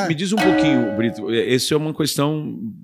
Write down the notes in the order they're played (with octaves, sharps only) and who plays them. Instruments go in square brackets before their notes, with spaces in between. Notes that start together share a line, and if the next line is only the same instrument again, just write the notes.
[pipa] C#4 D#4 F#5